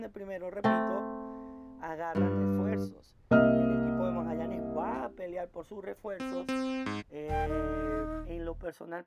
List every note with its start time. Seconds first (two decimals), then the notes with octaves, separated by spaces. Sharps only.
0.64 A3 C4
2.15 G2 G3
3.31 C2 A#3 D#5 E5 F6
6.20 C4
6.49 C4
6.86 G#2
7.29 D#1 G5
7.49 D#4